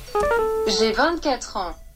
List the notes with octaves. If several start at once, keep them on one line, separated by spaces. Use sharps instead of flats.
G#4
D5
A#4
A4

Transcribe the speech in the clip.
J'ai 24 ans.